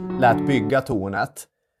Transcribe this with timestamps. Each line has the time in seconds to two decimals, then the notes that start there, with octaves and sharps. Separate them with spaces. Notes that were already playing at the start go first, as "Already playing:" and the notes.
Already playing: F#3
0.10 F#4
0.27 D3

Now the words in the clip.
lät bygga tornet.